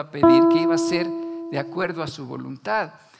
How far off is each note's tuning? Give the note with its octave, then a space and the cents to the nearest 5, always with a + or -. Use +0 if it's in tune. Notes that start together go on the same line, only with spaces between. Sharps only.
E4 +20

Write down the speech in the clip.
a pedir, que iba a ser de acuerdo a su voluntad.